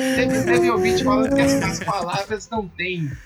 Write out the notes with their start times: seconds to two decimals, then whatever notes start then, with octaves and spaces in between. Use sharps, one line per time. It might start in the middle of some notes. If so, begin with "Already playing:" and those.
Already playing: C4
0.16 B1 A#2
0.44 F4
0.72 G#1 F#2 D3 F#4
1.00 C4
1.28 B1 A2 E3 C#4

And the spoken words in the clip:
Teve, teve ouvinte falando que as, as palavras não têm